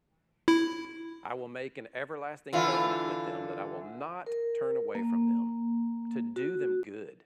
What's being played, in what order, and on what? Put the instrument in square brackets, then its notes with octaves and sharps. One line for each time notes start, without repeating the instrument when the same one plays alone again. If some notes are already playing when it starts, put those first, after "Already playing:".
[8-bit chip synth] E4
[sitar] D3 E3 F4
[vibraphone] A#4
A#3
F#4